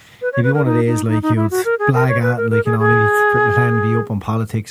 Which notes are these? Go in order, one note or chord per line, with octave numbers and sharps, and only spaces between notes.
B4
C#5
B4
A#4
D#4
D#4
D#4
D#4
E4
F#4
A#4
G#4
A#4
C#5
B4
A#4
A#4
G#4
G#4